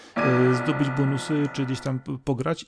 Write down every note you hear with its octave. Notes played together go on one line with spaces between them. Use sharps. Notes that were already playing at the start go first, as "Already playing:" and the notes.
B1 F2 D5 D6 G#6 D#7